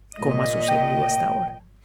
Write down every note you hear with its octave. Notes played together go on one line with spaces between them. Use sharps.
A#2 D#5
G5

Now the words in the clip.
como ha sucedido hasta ahora.